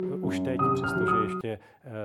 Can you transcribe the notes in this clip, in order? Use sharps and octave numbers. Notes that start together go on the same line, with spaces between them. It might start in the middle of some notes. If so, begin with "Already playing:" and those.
Already playing: F#3
F#2
C3 D#6
F6
F#3
D#6